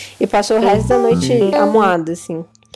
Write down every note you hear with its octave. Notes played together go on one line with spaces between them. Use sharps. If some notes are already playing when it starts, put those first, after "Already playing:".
G3
B1
G4
F2
C3
G3
D4
A3